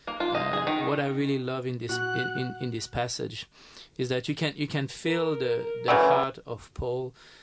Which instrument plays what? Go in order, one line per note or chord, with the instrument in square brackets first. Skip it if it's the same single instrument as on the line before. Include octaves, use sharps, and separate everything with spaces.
[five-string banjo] A#3
F4
D#5
G#4
D#3
[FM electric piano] A#2 F#5 [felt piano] F#4 [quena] F#6
[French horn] A#4
[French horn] D2 [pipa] C#3 E3 F#3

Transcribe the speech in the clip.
uh, what I really love in this in, in, in this passage is that you can you can feel the the heart of Paul